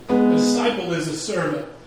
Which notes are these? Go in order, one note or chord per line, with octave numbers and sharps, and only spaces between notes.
G#3 B3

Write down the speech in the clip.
a disciple is a servant.